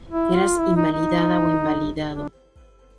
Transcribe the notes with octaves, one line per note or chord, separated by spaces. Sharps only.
E4
F4
E4
D#4
D#4
D4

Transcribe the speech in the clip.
que eras invalidada o invalidado,